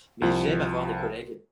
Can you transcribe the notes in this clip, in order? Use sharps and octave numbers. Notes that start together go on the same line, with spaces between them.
C2 F3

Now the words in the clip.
mais j'aime avoir des collègues.